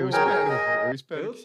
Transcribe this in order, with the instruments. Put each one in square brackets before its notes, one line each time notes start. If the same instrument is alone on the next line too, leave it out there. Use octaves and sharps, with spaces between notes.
[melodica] F#3 G#4 A#4 G5
G#4
D#5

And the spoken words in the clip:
Eu espero, eu espero Eu que sim.